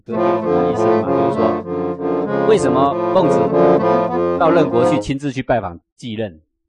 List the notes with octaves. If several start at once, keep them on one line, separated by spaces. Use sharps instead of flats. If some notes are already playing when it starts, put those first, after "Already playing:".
A2 F3 A3
G#3
F2 D3 F3 A3
B3
A2 F3 B3
A3
F#2 C#3 F3
F#2 D3 F3 A3
F#2 D3 F3
F#2 D3 F3
F2 C#3 F3 G#3
F#2 D3 F3
A2 F3
F2 C#3 F3 G#3
G#3
F#2 D3 F3 A3
G#3
A2 F3 A3
B3
F2 F3 B3
F#2 F3 C#4
D4
D4
G#2 F3
B3